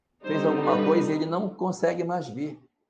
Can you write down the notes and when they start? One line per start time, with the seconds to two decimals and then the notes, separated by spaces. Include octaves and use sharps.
0.24 D3 G3 C4 D#4 C5
0.63 B4